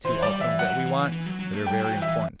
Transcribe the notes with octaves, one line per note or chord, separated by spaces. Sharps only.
E3 C5
G3 D5
E3 E5
F#3 F#5
E3
E3
E3
E3
F#3
F#3
A3
G3 G5
F#3 G5
E3
E5
E3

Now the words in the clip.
to outcomes that we want that are very important